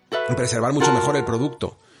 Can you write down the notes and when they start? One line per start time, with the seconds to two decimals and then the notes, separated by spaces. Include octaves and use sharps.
0.12 F#4 A4 B4 E5
0.80 F4 F#4 A#4 F#5 G5 A5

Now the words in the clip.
preservar mucho mejor el producto